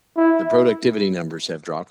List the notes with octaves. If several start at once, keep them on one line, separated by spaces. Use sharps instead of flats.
E4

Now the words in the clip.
the productivity numbers have dropped.